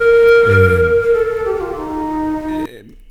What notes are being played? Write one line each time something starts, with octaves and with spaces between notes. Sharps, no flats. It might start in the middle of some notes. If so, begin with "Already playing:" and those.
Already playing: A#4
A#4
A4
A4
G4
G4
F4
D#4